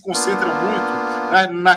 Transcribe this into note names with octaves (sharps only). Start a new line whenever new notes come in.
A#3 B3 D4 F4